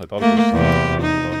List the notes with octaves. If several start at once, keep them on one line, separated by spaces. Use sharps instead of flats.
A3 A#3
E2 C3 G4
D#4